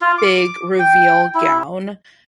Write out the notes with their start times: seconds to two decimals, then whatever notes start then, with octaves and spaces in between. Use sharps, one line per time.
0.01 F4
0.18 D6
0.79 G5
1.35 E4